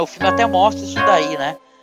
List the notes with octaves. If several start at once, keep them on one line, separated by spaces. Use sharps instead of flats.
F#2 C#5
F4 C5 C#5 D#5 F#5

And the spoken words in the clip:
O filme até mostra isso daí, né?